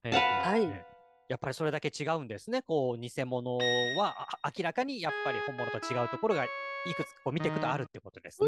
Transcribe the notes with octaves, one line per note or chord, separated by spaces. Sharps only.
B4 F5 F#5 A5
A#6
G#4
G#4
E4
C#5
D#3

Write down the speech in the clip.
ええええはいええやっぱりそれだけ違うんですね。こう、偽物はあ明らかにやっぱり本物と違うところがいくつかこう見ていくとあるってことですね。